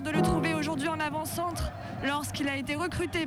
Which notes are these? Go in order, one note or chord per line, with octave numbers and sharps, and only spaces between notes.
E3 G#3 F4 F#4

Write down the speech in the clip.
de le trouver aujourd'hui en avant-centre. Lorsqu'il a été recruté